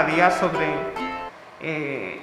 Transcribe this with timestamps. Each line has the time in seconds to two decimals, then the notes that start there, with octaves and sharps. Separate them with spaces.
0.11 G4 B4 E5
0.54 G4 B4 E5
0.96 C4 F4 A4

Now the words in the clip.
a día sobre eh,